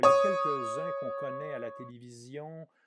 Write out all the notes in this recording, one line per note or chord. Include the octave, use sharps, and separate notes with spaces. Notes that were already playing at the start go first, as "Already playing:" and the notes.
C#5 D#6